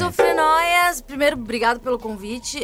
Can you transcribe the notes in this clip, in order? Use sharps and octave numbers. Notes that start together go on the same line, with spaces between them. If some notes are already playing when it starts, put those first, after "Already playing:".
G4 A#4 B4 C#5 G5 A5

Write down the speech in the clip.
Esquizofrenóias, primeiro, obrigado pelo convite.